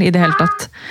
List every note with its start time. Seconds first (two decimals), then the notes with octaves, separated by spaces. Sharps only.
0.21 G#4
0.30 G4
0.38 G#4